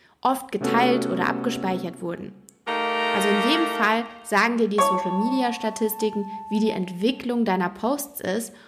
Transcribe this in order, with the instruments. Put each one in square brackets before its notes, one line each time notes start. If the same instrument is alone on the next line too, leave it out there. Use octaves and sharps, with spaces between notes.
[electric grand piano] C3 A3 B3 C#4 F#4 A4
[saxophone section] A3 D#4 G4 A#4 F5
[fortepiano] C#5 [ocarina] A5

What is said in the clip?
oft geteilt oder abgespeichert wurden. Also in jedem Fall sagen dir die Social-Media-Statistiken, wie die Entwicklung deiner Posts ist